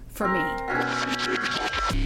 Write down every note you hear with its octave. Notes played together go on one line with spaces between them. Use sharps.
C4 A#4
B2 C#4 G#5